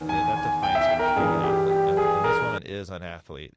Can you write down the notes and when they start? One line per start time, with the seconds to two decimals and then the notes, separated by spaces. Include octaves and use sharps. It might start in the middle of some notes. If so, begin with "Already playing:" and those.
Already playing: E2 D#3
0.09 G#5
0.37 G#5
0.63 G5
0.75 E5
0.81 G5
0.99 A#4
1.16 G2 E3 G#4
1.43 G4
1.71 G4
1.97 G#4
2.24 A#4